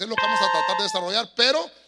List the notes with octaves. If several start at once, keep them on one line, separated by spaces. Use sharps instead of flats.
C5 A5 A#5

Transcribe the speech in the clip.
Es lo que vamos a tratar de desarrollar, pero